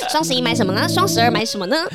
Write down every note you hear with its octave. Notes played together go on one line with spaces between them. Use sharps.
E3
E3
E4
A2 C#4 D#4
A2
D#4
E3 D4 E4
E3
A2 D#4 F4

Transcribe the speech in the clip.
双十一买什么呢？双十二买什么呢？